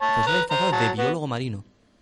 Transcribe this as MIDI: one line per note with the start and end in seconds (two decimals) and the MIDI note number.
0.01 0.25 73
0.01 0.25 81
0.27 0.41 71
0.27 0.41 82
0.51 0.69 72
0.51 0.69 82
0.72 0.89 54
0.72 0.89 81
0.99 1.10 59
0.99 1.10 66